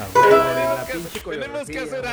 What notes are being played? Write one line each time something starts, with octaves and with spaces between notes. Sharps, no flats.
B4
G#3
E4